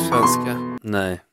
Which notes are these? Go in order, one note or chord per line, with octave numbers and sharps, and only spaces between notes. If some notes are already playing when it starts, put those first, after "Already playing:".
Already playing: F2 E3
C#6
B2 C6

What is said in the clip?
svenska. Nej.